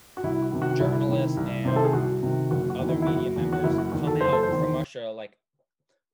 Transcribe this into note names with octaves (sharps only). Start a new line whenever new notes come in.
F#4
C2 E4
F#4
C3 D#3
F#4
C2 E4
C3 D#3
C2
C3 D#3 C5
A4
G#4
C2 F#4
C3 D#3
F#1 F#4
F#4
E2 D#3
E4
E4
F#1 F#4
E2 D#3
F#4
F#1 E4
F#4
E2 D#3 F#4
A4
F#1 C5
A4
C5
E2 D#3